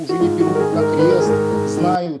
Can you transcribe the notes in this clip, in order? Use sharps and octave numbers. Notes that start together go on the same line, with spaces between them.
F#4
G#2 F4
F#4
D#3
A#4
G#4
G#2
A#4
D#3 B4
A#4
G#4
G#2 A#4
G#2
D#3